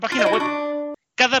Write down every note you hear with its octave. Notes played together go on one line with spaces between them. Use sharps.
F4
D#5
E4
F#4
D4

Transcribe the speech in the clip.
página web. Cada